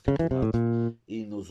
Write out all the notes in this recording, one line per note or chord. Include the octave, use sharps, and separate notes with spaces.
C#3
E3
C3
A2
A#2